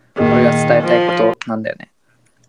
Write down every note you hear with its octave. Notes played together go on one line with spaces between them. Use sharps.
A#2 D#3 A#3 D#4 G#4
F3